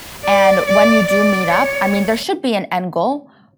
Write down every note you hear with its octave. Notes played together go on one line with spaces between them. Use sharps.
D5
D5
D5
C#5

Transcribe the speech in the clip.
And when you do meet up, I mean, there should be an end goal